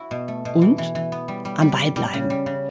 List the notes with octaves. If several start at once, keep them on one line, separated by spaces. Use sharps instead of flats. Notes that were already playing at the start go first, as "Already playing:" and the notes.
Already playing: E4 F#4
B2
A3
B2
E3
E3
E3
B3
G3
G3
G3
G3
G3
C#3
G3
C#3